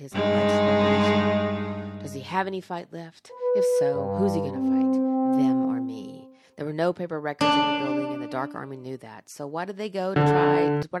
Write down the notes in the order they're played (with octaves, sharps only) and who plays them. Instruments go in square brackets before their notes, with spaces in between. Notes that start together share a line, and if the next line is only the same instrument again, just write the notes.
[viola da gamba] G2 G#3 D#4
[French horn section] B4
G2
C4
[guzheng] D4
[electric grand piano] D3